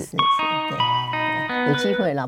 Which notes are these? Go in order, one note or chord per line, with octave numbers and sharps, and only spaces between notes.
C#6
D#4
B5
D#4
B3
B4